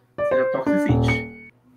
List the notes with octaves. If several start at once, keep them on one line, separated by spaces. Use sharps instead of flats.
D5
C5
D4
D#1
C#7